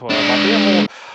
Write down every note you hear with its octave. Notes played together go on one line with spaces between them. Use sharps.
G#3 D4